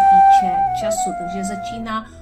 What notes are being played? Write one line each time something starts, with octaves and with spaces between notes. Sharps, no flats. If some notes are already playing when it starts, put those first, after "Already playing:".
Already playing: G5
F#5
G5
F#5
E5
F#5
F5